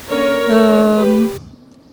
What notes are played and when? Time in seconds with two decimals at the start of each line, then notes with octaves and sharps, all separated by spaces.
0.09 D3 A#3 C#4 A#4 C#5
0.68 E3 A#3 D4
0.97 G4 B4